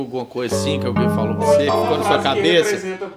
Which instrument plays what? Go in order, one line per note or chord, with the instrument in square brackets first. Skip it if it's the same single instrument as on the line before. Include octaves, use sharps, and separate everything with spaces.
[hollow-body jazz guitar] G2 [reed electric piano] G4 A4 C#5
[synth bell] E3 G#3 [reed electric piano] G#4 D#5
[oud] C5 D5
[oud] G3 A3 B3 [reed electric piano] F4 A4 [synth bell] E5 F#5 C6
[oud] D#4 E4 G4